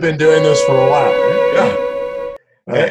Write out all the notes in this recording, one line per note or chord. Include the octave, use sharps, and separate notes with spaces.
B4 C#5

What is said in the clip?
been doing this for a while, right? Yeah. Right.